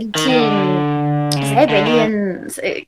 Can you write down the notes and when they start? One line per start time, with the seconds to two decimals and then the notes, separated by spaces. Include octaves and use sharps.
0.15 D#3
0.29 D#3
0.40 D3
1.36 C#3
1.69 D3
1.86 D#3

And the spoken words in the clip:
قلتي صعيب عليا